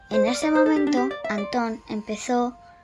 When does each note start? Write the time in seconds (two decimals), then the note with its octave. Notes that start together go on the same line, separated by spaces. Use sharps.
0.14 C5
0.28 D5
0.42 D5
0.55 C5
0.66 A4
0.76 G4
0.87 D4
0.97 G4
1.11 D5
1.24 E5
1.38 D5